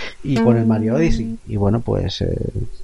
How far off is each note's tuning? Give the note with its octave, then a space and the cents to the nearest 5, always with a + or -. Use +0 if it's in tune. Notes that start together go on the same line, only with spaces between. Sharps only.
A#3 -45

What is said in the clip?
y con el Mario Odyssey y bueno pues eh,